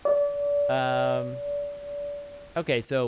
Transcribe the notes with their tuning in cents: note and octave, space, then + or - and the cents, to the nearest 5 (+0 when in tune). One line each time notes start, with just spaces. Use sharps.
D5 -30